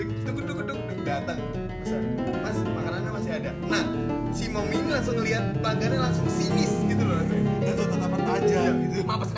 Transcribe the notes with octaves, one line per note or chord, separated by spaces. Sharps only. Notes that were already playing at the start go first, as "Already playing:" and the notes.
Already playing: E4
A2
C#4
F3
G#3
D3 D#4
F#3
E4
F#2 D#4
B3
D3
F#3
F#3
A3
B2
C4 E4
F#4
F#3 D#4 F4
A3
E4
C3 D#4 F4
F3
D2
A3
C3
F3
G3 F4
E4
B3 D#4
E4
D3
D4
G3
B3
D3 D#4
G3 E4
E4
G2 D#4 F4
A#3
D3
G3
D3
F#3
F#2 D#4
E4
F#2 D#4 F4
D3
E4 F#4
F#3
D#3 F4 G4
G#3
G#2
C#4
D#3
G#3
G3 F4 G4
A#3 B4 C#5
A#2 C5 D5
C#4 B4 C#5
G3
F4 G4
A#3
G3 F#4 G#4
B3